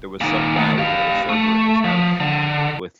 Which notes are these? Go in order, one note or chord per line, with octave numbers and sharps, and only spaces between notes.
A#2 D#3
D#3 A3
G4 F5
A3
F3
D3